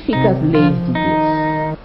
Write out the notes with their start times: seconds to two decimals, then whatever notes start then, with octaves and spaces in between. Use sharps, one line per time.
0.13 C3 D#4
0.54 F3 F4
0.95 D#3 D#4